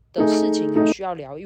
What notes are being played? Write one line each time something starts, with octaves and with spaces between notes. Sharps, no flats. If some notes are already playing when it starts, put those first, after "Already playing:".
A3 D#4 G#4
A3 D#4